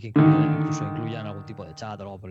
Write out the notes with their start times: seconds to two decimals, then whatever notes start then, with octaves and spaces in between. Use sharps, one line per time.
0.16 D3 D#3